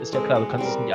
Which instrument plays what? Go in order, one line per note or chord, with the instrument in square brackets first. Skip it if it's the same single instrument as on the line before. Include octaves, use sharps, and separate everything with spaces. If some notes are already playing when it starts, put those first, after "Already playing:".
Already playing: [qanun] E3 [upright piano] G#4 A4
[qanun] G#3 C4 [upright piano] A4
[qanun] B2 [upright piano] F#4
[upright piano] G4
[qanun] G3 C4
[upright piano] A#4